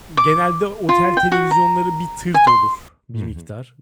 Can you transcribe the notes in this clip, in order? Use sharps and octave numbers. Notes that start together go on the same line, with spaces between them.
D6
F4
G5
F#4
A#5
G#5
C6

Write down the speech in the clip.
genelde otel televizyonları bir tırt olur bir miktar.